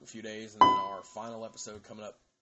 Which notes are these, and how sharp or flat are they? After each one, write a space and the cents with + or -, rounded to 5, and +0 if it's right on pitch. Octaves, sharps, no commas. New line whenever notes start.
B5 +25